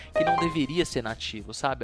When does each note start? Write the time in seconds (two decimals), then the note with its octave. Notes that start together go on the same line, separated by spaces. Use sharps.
0.16 D#5
0.27 G5
0.38 C6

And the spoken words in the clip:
que não deveria ser nativo, sabe?